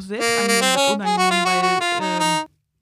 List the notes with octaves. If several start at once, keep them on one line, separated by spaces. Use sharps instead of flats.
A#3
A#3
C4
C#4
G#4
F#4
F4
F#4
F#4
F4
D#4
D#4